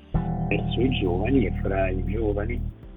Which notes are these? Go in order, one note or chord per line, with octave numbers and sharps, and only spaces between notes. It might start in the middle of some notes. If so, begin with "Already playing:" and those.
D#1 E3 G3